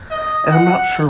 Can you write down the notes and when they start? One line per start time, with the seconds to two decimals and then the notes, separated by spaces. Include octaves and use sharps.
0.11 D#5
0.51 F#5